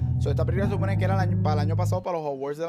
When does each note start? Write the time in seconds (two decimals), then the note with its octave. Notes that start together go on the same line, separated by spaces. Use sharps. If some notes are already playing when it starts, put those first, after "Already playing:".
Already playing: F#1 E2 B2
0.57 G#3
0.63 G#1 G#2 A#3
0.75 F#3
0.80 E3
0.96 E3
1.04 F#3
1.12 G#3
1.20 E3
1.29 F#3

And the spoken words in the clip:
So, esta película se supone que era para el año pasado, para los awards del